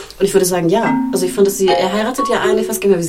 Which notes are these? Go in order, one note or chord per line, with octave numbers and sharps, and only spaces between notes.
A#3 C4
C5 F5 G#5
C#6
F#4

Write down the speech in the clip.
ich würde sagen, ja. Also ich fand, dass sie, er heiratet ja eine, ich weiß gar nicht mehr, wie